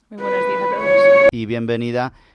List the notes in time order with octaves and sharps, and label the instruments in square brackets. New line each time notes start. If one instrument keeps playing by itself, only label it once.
[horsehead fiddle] B4
C#5